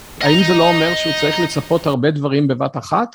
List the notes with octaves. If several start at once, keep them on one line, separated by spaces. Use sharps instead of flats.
D#5 A#5